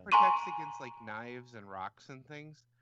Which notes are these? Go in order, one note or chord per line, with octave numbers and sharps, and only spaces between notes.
G#5 A#5 C6 C#6 D#7